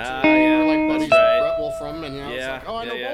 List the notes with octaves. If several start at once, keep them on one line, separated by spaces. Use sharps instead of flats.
D#4
E5